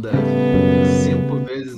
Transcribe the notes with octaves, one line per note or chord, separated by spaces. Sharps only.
C#3 G3 A3 B3
F#2 B2